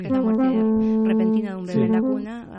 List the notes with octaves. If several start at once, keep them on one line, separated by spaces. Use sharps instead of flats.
C4
A3
C4
A3
A3
A3
C4